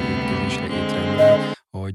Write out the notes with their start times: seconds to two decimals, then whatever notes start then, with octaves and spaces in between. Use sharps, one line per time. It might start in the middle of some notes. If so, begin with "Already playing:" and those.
Already playing: D2 C3 G3 B3
0.69 D3 G#3 C4
1.18 D#5